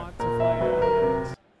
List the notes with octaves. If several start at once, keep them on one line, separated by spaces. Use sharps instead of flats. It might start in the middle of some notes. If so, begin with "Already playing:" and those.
A#2 A#4
E5
F#3 B4
A#4
C3